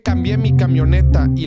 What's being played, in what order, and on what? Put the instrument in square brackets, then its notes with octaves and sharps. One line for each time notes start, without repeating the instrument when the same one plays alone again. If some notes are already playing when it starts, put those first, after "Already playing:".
[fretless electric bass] F2 B3
C3
C3 A#3
B3
C3
C4
C#2
C3
C#4
C3 C4